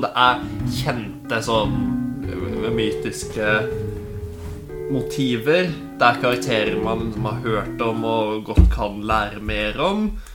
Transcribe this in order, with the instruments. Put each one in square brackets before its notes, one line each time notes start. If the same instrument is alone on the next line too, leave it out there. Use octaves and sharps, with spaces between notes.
[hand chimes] E4
[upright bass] F#2 [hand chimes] D4
[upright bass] G#2
B2
C#3
[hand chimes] C#4
[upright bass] E3
D3
[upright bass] C#3 [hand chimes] B3
[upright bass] B2 [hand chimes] C#4
[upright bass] F#2 [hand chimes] F#4
[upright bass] A2 [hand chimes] B4
[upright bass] E3 [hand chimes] A4
[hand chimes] G#4
[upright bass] D3 [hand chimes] F#4
[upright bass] E3 [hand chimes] G#4
[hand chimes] A4
[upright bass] B2 [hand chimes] G#4
[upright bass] G#2
F#2
E2
D3
[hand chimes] F#4 A4
[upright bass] E3 [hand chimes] C#4
[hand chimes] C#4
C#4
E4
F#4
A4
G#4
F#4
[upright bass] F#3 [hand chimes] E4
[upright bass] F#3
E3
B2
[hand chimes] E4
D4